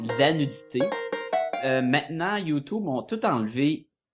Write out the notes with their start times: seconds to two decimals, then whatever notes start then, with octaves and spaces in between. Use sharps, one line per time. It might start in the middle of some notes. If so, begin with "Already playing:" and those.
Already playing: D#3
0.09 A#4 C5
0.80 C#5
0.92 A#4 C5
1.12 A#4 C5
1.33 E5 F#5
1.53 F5 G5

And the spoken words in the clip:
de la nudité. Euh, maintenant, YouTube ont tout enlevé